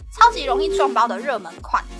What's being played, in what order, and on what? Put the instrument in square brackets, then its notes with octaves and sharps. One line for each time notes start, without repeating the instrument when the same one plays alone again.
[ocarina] A4
B4
G4
G4
A#3
A#3